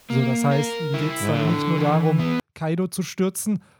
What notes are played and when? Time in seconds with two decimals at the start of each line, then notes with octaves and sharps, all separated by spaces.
0.10 A#3
0.51 A#4
0.94 E4
1.35 D3
1.78 E3
2.19 B3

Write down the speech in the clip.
So, das heißt, ihm geht es dann Ja. nicht nur darum, Kaido zu stürzen,